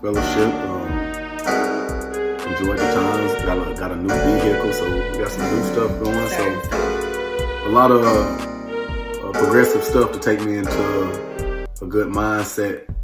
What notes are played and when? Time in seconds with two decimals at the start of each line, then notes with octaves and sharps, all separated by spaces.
0.15 D#2 D#3 F#3 D4
0.81 D#4
1.46 C2 B2 G#3 B3 E4
2.13 G#4
2.45 C5
2.77 D3 F#3 A#3 D4 A#4
4.09 D2 D3 F#3 A#3 B4
5.40 G2 D3 G3 C4
6.07 C5
6.72 F#2 C#3 F3 A3 B4
8.03 A#2 G3 C4 D#4
8.69 A#4
9.34 B2 G#3 C#4 A4
10.65 C2 C3 D#3 G#4
11.32 G4